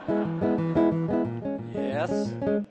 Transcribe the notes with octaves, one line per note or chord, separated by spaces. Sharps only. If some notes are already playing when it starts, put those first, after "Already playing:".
G#3 B3 E4
E3
G#3 B3 E4
E3
G#3 B3 E4
E3
G#3 B3 E4
A#2
G#3 C#4
A#2
G#3 C#4
A#2
G#3 C#4
A#2
G#3 C#4